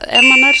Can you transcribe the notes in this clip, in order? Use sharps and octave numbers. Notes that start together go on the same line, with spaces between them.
D7 E7 F7